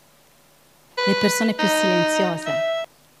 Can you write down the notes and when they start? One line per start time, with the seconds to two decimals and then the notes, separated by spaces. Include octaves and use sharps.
0.98 B4
1.59 D#4
2.46 E5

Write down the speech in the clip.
Le persone più silenziose